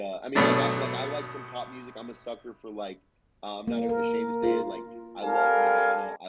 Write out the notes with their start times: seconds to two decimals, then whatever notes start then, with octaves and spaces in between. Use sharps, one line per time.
0.35 G#1 B2 F#3 A3 D4
3.67 A#3
3.89 A#4
4.43 F4
5.23 G3 C4 A4 A#4 F5 G#5